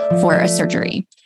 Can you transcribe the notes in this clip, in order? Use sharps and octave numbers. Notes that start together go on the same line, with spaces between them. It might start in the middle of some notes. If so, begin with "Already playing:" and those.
Already playing: A3 D5 E5
F3
A3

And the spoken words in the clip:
for a surgery.